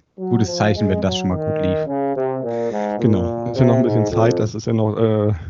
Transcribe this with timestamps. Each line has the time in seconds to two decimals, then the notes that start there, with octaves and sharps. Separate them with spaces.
0.19 F#3
0.47 F3
0.76 G#3
1.03 F#3
1.31 D#3
1.87 C#3
2.16 C3
2.44 A#2
2.72 G#2
2.99 A#2
3.56 C3
3.84 G#2
4.11 F2